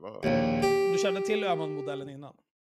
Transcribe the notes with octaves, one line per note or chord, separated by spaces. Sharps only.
A#1 D#2
G4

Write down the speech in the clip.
Var, Du kände till Öhman-modellen innan?